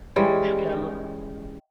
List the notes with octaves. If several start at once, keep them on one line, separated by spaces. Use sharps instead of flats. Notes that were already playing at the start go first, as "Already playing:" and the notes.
E3 G3 G#3 C#4